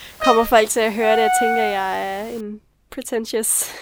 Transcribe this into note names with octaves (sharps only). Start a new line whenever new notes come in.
D#5
F#5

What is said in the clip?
kommer folk til at høre det og tænker, at jeg er en pretentious